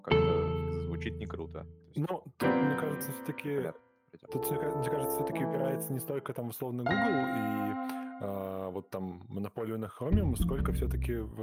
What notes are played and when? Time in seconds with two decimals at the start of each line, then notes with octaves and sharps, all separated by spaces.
0.11 E2 C#3 F#3 A4
2.41 A#2 G3 B3 C4
4.30 C#2 A4
5.31 E3 A3
6.86 C4 F5 A#6
10.12 F2
10.40 F3
10.59 C2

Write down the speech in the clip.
как-то звучит не круто. Ну, тут, мне кажется, все-таки понятно придет. Тут, мне кажется, все-таки упирается не столько там условно Google и э, вот там монополию на Chromium, сколько все-таки в